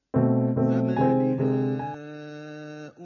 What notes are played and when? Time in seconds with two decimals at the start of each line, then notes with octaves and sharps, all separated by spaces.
0.14 B2 A3 C4
0.56 B2 A3 C4
0.96 C3 G#3 C4 G#5
1.38 C3 G#3 C4
1.79 G#5